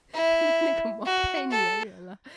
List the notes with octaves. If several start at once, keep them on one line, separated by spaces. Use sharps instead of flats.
E4
F#4
A4